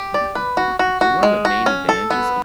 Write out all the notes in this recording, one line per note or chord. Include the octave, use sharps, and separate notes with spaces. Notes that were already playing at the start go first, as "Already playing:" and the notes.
Already playing: G4
D5
B4
F#4
F#4
F#4
G#3
F#4
C#4
A4
B3